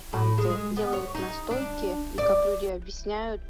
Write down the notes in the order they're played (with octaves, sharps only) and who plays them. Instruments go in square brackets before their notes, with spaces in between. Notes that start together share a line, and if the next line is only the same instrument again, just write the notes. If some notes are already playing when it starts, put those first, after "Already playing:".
[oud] A2
G#3
B3
C#5
D#4
D4
D5